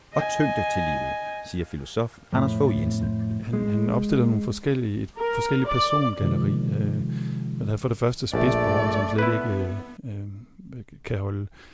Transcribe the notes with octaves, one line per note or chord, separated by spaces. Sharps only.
D#5 G#5
F2 A2
G#3
A#4
D5
C3 D#3 F3 G#3
A#1 A3 D5
B3 E4 B4